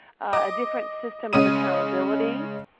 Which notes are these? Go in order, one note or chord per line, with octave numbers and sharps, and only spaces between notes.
D#5 D6
C#3 G#3 C#4 D#6 D#7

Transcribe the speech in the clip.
uh, a different system of accountability.